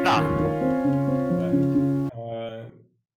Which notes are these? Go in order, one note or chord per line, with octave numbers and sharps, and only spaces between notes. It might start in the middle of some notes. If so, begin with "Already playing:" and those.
Already playing: C#4 F4
D#3
D#3
C4
C#3
C4
F3
C#3
C#3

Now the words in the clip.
Да. Да. А,